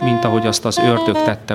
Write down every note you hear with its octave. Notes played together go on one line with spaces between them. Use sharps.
F4
F4
E4
D#4